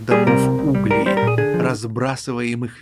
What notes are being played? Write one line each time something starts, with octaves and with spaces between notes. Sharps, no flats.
G3 G#4
C3 A#4
C2
C2
G3
G3 A#4
G3 C5
A#4
A#2
G#4
D3 G#4
F3